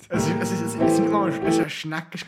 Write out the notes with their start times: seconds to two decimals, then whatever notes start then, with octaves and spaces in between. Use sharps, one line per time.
0.14 A2 G3 A#3
0.78 E3 A3 C4 E4 G4
1.42 E3 A3 E4 G4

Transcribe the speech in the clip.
Es ist, es ist, es ist nicht mal ein, es ist ein Schneck, es ist